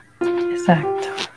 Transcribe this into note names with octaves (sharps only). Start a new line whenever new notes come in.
F4
G4